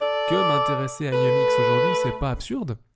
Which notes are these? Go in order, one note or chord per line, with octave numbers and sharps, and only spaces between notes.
A4 D5
A3 B4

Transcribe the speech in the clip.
que m'intéresser à IMX aujourd'hui c'est pas absurde,